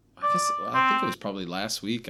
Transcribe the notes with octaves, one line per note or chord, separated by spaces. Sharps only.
D5
C4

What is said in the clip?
I guess I think it was probably last week.